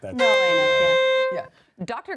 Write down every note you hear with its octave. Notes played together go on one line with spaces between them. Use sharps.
C5